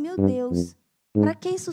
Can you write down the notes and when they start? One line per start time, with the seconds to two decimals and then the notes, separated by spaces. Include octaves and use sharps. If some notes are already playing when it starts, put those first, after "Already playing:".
0.18 G2
0.51 F2
1.15 G#2